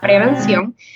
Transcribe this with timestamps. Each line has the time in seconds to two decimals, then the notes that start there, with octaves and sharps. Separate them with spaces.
0.02 B2 G3
0.27 C4
0.39 G#3 C4